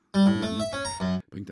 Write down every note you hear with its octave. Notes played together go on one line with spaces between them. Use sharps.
G3
A2
A3
E5
C#4
A#5
F#2